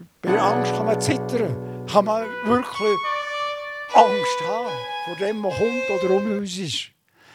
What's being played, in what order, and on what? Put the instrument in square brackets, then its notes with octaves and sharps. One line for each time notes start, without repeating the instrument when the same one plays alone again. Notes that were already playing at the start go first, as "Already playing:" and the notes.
[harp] B1 D4 G#4 F#5
[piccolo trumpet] B4
C#6
D5
[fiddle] B4
G#5
C5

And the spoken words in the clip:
Bei Angst kann man zittern, kann man wirklich Angst haben vor dem, was kommt oder um uns ist.